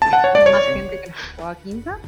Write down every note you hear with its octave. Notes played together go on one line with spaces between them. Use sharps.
A5
F#5
C#5
D5
C#5